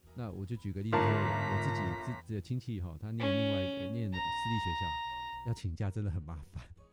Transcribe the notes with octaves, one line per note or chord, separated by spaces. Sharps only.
G1 G#2 D3 F4 A#4 A5 A#5 B6
C#4
A#5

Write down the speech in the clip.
那我就举个例子说，我我自己自己的亲戚哈，他念另外念的私立学校，要请假真的很麻烦